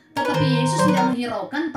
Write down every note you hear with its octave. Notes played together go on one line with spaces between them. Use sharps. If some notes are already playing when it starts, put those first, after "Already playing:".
A#4
B4
D#3 A#4 C5
F#3 C5
B4
A#4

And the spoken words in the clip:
tetapi Yesus tidak menghiraukan